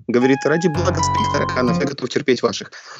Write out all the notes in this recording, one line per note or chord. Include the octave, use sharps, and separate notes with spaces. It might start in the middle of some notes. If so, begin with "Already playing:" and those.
G#5
F#1
B5
C6
F3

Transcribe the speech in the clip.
Говорит, ради блага своих тараканов я готов терпеть ваших.